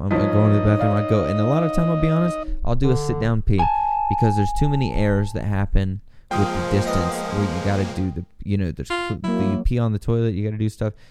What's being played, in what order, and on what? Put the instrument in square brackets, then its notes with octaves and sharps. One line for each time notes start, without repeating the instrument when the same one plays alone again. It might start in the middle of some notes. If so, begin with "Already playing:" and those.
[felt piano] G2 F3 B6 [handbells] D#4 C#5 [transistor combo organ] D#5
[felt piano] D5 F5
[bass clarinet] D3
[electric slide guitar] G#5 A5
[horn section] F3 [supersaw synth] G#3 A#3 [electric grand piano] G5 D#6
[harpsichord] B3 D#5
[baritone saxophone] F4
[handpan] F#3 A#3 [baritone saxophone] E4